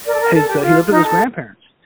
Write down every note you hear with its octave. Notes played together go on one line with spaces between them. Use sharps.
A#4 D5
A4
A#4
A4
G4
F4
D#4
A4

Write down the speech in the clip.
his uh, he lived with his grandparents,